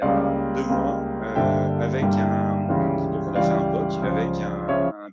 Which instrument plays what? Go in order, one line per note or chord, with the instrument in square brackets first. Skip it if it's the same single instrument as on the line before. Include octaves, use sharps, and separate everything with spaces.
[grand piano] C#2 C#3 G3 A#3 D5 F5
C#2 C#3 G3 A#3
G2 D3 G3 A#3 E5 G5
G2 D3 G3 A#3
C#2 C#3 E3 G3
C#2 C#3 E3 G3 D5 F5
C#2 C#3 F3
C#3 F3 C#5 E5